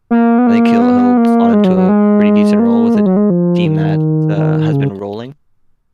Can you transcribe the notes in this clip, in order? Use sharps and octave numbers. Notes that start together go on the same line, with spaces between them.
A#3
B3
A#3
B3
A#3
G#3
F#3
F#3
G#3
A#3
G#3
F#3
G#3
F3
D#3
D#3
C#3